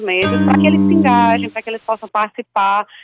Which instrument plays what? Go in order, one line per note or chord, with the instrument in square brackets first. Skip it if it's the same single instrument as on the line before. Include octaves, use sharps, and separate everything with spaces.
[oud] G2 D#4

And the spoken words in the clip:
meses, para que eles se engajem, para que eles possam participar